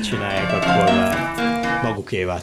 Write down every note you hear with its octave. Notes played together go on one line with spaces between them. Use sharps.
A2
D5
F3
E5
F3 E5
F5
A#3 E5
E3
A#3
E3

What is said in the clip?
csinálják, akkor már magukévá